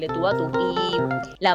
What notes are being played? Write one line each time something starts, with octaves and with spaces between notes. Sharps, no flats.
C3 A4
C3 A#4
C4 A#4
G3 A4
A#4
C3
F5